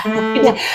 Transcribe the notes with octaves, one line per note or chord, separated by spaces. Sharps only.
A3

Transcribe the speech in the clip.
we, Yeah.